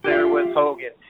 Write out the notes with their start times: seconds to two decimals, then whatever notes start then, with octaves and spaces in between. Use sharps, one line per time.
0.04 G4
0.08 F4
0.11 E5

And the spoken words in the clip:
there with Hogan.